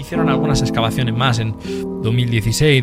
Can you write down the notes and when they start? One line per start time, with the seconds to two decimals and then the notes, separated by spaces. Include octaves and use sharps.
0.14 E3 A3 C4
1.64 F#3 C4 G4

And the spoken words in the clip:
hicieron algunas excavaciones más en 2016,